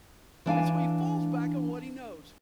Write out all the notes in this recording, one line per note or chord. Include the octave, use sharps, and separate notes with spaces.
E3 D4 F5 G#5